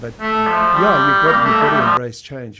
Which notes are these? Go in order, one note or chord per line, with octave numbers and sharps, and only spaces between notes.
A3
F3
G3
A#3
A3
G3
F3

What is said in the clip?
But mm. yeah, you've got you've got to embrace change.